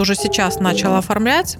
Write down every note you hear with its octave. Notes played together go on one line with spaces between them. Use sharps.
G4 G#4 E5 F5 G#5
A4 F5 G5
G3 D#4 E4 G#4 B4 C5
F3 B3 E5 C6